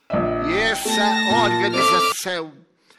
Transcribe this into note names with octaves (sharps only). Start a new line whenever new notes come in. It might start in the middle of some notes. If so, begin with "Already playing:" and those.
A#1 D#5 E5
G5
A3 A5 A#6
A#2
C4 A4 E5 D6 F6 B6